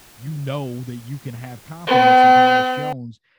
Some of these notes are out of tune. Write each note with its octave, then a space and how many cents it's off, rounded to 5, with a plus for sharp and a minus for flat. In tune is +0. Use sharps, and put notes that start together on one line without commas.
C4 -45